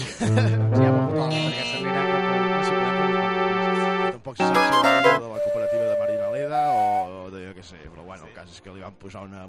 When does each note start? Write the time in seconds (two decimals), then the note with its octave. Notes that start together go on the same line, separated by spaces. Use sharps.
0.22 A2
0.72 C3
1.10 D#3
1.75 F#3 G4 A4
4.40 F#3 C#4 D#4 G5 E7
4.54 G#4 B4 G#5 D6 E6
4.72 C6
4.84 C#4 C5 D5 E5 F5 A#5
5.04 D3 B4 C5 E5 G#5 C6
5.35 D5
6.52 F#5